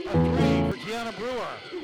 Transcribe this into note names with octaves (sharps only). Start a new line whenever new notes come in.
E2
C#3 E3 A3 C#4